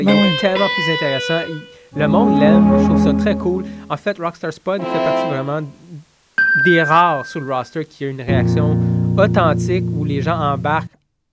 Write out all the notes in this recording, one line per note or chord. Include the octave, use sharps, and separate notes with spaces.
C5
B4
E2 G#3 C#4
F3 A3 C4 E4
G6
F2 A#2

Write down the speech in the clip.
il Ben est oui. tellement plus intéressant. Il- le monde l'aime, je trouve ça très cool. En fait, Rockstar Spud, il fait partie vraiment des rares sur le roster qui a une réaction authentique où les gens embarquent